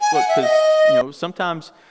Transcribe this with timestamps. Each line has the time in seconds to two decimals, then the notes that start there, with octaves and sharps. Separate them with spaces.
0.01 G#5
0.14 F#5
0.28 E5
0.42 D#5